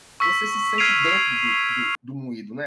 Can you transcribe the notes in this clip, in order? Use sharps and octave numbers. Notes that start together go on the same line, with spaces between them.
C#6 E6 B6
F6 G#6 C7 D7 D#7 F7